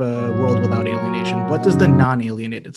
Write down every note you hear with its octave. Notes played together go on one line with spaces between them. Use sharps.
G#2 F#3 C#5
C#5
A#2 F#3 A#4
F#4
F#2 C#3 F#3 D#4